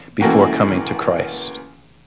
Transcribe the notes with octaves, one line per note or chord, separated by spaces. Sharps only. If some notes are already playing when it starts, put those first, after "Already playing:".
C#2 E3 A3 A#3 F#4 G5